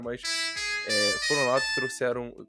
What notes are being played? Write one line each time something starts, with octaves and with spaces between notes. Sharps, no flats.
E4
G#4
D5
D#5
A5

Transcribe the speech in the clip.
mas é, foram lá, trouxeram